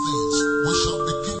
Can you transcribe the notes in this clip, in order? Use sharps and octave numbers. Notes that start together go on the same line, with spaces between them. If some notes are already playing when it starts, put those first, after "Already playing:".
Already playing: D4 C6
A4
D4 F6
G6
F6
A4
F4 D6
D5
D6
D5